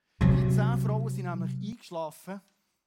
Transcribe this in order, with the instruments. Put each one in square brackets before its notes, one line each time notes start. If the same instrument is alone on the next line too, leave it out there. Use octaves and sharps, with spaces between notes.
[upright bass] C3 F#3